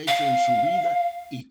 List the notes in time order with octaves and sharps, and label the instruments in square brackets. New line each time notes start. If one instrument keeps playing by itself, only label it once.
[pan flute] F5